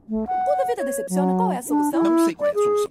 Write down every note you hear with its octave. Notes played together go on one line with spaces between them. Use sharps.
A3
F#5
C#5
F#3
D4
E4
D5
G#4